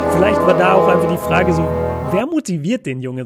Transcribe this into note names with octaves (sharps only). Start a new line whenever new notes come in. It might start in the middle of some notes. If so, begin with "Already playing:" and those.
Already playing: E2 C3 G#3 D4
F2 E3 G#3
E2 B2 G#3
B3
G#3
A3
C3 G#3 C4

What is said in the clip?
Vielleicht war da auch einfach die Frage so, wer motiviert den Junge?